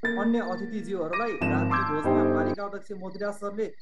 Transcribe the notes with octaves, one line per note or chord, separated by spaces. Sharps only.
A#3 A6
D6 A#6 D#7
G#1 F3 E7
A5 C6 D6 E6 G6 G#6
G1 D#4 G4 C5 G5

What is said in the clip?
अन्य अतिथिज्यूहरूलाई रात्रि भोजमा पालिका अध्यक्ष मोतिराज सरले